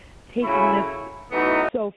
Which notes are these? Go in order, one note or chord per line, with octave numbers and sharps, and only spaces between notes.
C#3 F#3 A3 E4
A2 E3 B3 D#4 F#4